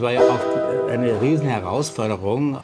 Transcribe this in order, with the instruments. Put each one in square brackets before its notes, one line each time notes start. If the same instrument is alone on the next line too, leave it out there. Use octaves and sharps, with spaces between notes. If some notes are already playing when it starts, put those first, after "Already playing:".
[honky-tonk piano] E4 G4 B4 D#5